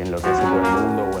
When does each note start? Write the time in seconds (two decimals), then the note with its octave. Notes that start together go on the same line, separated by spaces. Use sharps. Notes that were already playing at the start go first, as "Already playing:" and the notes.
0.23 F3 F#4
0.38 C#4
0.44 F#3
0.53 A#4
0.63 A#3